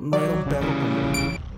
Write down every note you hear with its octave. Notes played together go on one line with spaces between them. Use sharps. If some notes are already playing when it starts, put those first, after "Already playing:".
F#3 D5
C#3
E3 G3
D7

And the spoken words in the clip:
no era un perro común,